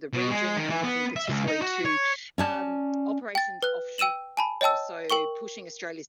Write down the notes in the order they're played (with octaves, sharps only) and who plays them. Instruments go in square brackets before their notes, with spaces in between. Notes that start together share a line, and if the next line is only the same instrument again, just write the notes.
[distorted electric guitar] B2
G#3
D#3
E3
B3
E5
C#2
D#4
F#4
C#5
[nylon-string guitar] C#4 D5 A5
[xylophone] G5 A6
B4 F#6
G5 E6 D#7 E7 F#7
G#5 A5 B5
C#5 D#5 G5 A5 E6
A#4 G5 C#6 G7